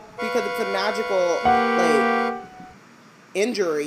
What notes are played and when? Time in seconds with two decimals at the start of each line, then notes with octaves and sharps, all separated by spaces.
0.19 B4 F5 C#6
1.45 A#3 G4 F#5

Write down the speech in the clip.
because it's a magical like injury.